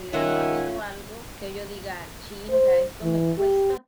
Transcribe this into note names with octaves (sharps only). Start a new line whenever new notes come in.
D#3 C#4 F4 E5 F#5 G#5
C5
E3
G4